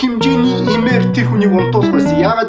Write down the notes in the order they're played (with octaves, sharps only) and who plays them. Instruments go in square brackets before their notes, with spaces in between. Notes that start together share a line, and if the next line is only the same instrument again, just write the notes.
[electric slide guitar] E2 A#4
B2 F#3
E2 B4
A#4
B4
B2 F#3
B2
G3
B2 A#4
G3 E4
C#4
E2 D4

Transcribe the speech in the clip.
хэмжээний имээр тэр хүнийг унтуулах байсан. Яагаад